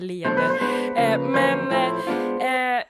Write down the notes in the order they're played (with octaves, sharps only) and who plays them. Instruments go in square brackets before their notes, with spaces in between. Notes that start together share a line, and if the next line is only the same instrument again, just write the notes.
[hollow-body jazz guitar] B2 F#3 A3 D4 [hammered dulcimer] C5
[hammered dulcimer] B4
C5
[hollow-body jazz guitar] G#3 B3 D4 [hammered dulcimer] B4
[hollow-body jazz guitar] C#3 F3 A#3
[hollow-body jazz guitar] F2 D3 F#3 A#3 C#4 [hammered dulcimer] C5
[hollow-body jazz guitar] A2 F3 A3 C4 E4
G#3 B3 D4 F4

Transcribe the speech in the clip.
leder. Eh, men eh, eh,